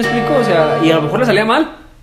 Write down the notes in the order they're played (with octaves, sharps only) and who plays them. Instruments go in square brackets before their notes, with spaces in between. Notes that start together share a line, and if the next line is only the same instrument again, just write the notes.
[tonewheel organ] D3 [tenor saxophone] A#3 [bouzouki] F#4 A4 F#5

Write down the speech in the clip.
explico? O sea, y a lo mejor le salía mal.